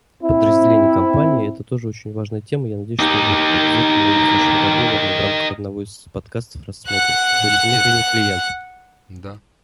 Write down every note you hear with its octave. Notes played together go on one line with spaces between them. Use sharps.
C4 E4
D#4 G4
F#5 F#6